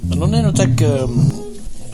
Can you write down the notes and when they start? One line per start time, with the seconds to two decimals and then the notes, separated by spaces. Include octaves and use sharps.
0.03 F2
0.23 F1 D3 D#3 G3
0.54 G#2 B2 A3 C4
0.70 A2
0.88 B3
1.16 C#3 E3 F3